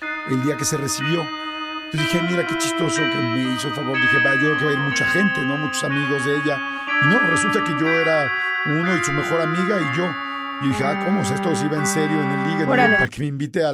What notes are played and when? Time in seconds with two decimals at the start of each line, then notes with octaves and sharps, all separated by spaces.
0.02 D#4 F#6 A6 C7 D#7
1.00 F#6 A#6 D#7 F#7
1.98 E4 G6 B6 D7 G7
2.10 E4
2.22 F4
2.34 F4
2.47 E4
2.96 G6 A#6 D7 F#7
3.45 D#4
3.94 D#6 G#6 C#7 E7 G7
4.43 D4
4.55 C4
4.67 C4
4.79 A#3
4.91 C4 D#6 G#6 C#7 F7
5.89 C#4 D#6 F#6 A#6 D#7 G7
6.87 D4 E6 G#6 B6 D7 F7
7.85 F#4 G6 B6 D7 F7
8.83 F4 D#6 F#6 A6 C7
9.81 C#4 A6 C7 F7
10.71 G#3
10.79 G3 A6 C#7 F7
11.76 G3 C#6 F#6 B6
12.67 G#3
12.74 G3 G#6 C#7 F7